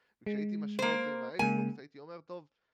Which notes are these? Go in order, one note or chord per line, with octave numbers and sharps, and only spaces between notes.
G#3
A#3 C5
C#3 G#3 A#3 G#5